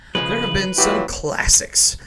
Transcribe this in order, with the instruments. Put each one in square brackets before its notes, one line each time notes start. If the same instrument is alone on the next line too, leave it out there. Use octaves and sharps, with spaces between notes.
[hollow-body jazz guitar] C#3 F3 G#3 [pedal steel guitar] B4
[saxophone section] A#2 E3 F#3 [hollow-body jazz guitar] G4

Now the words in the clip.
there have been some classics.